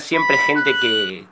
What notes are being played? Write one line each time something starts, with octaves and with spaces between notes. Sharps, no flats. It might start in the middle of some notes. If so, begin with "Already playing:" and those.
B5
F#6